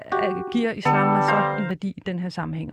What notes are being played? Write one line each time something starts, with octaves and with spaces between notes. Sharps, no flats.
F#4 G4
D3 G3 B3 A4 B4
C5 F5 A#5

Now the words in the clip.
øh, giver islam mig så en værdi i den her sammenhæng?